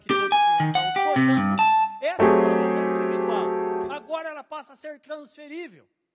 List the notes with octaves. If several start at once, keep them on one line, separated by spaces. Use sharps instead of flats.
G4
G#5
D#3
F#5
G4
C3
G2
A5
F#3 A3 C4 G4 G#4